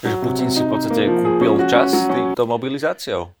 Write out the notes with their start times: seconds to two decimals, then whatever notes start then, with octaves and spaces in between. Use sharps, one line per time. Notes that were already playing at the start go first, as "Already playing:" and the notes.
0.05 F#3
0.22 C3
0.39 C3
0.56 D#4
0.73 D#4
0.90 A#3
1.07 F3
1.25 G#4
1.41 C#4
1.59 F#4
1.75 C#4
1.93 F#3
2.10 C#4